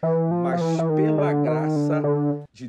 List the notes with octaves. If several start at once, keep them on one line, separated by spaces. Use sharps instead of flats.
E3
F3
F3
E3
E3
D#3
D3
D#3
D3
D3